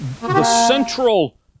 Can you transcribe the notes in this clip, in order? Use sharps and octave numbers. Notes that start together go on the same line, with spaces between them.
A#3
F#4
G4
A#3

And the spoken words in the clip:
the central